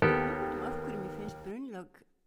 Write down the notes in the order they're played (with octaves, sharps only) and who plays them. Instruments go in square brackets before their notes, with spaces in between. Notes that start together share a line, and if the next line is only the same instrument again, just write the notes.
[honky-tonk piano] D#2 [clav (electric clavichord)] B3 G4 A4 [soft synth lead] A#4